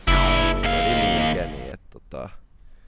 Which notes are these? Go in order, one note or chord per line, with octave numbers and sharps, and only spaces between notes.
F#1 D4 E4
D#2 F5